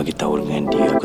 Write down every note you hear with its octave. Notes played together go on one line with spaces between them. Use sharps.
F#3
A3 C4 E4 G4